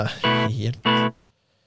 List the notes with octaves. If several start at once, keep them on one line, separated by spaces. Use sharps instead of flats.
B2 A3 E4 B4
B2 A3 E4 B4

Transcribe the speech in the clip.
er helt